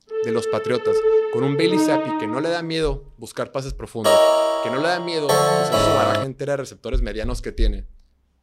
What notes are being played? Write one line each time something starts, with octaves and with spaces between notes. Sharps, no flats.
A4
D#4
E4 G4 A#4 C#5 D#5
D3 F3 A4 E5 C#6
G#2 C#4 E4 E5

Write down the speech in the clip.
de los Patriotas, con un Bailey Zappi que no le da miedo buscar pases profundos, que no le da miedo usar su baraja entera de receptores medianos que tiene,